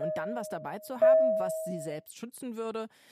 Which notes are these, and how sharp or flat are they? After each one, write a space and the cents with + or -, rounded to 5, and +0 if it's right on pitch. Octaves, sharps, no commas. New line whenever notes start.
D#5 -5
D#5 +45